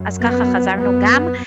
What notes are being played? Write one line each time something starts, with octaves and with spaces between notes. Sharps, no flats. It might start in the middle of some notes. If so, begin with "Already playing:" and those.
Already playing: F#2
B3
B3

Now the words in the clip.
אז ככה חזרנו גם